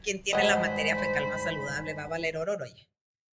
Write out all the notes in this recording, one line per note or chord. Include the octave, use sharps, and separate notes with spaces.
G2 D#3 F#3 G#3 C5 D#5 B5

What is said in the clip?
quién tiene la materia fecal más saludable, va a valer oro, oye.